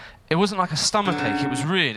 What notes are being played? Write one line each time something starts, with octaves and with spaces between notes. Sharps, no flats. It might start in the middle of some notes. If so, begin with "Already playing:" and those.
D3
F#3
C#3